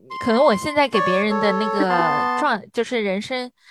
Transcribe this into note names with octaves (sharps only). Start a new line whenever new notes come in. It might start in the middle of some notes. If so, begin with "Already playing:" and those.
C6
C#5 D5 C#6
A4 C#5
B3 A5 C6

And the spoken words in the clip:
可能我现在给别人的那个状，就是人生，